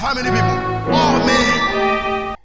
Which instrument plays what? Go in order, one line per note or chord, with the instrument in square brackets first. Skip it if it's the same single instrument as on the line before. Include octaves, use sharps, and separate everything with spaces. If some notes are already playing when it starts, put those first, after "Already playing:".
[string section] A1 F#4
E3 G#3 A#3 B3 C#4
D6 A6 B6
A3 G4 D#5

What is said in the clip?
how many people? All men.